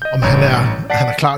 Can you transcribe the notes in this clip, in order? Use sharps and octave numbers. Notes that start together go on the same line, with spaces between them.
D#5 G6
A1 G2 C#5 A#5
D5 F#5 A5 B6 C7